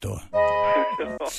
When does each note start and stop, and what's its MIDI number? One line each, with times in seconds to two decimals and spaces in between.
0.34 0.87 68
0.34 0.87 72
0.34 0.87 75
0.34 0.96 83
1.00 1.15 38
1.00 1.15 75